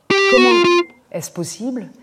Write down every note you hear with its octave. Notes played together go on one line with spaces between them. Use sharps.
G4
F#4
F4
F4